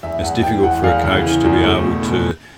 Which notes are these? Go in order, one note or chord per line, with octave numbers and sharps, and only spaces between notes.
E2 E5
E2 F#5
E3 G5
E2 F#5
E2 F5
C#3
E3
E2
A3
B2
B2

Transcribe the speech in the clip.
it's difficult for a coach to be able to